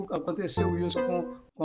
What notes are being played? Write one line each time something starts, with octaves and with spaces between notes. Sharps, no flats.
F#2 F3 A4 A5
B3 B4 C5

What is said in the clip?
aconteceu isso com, com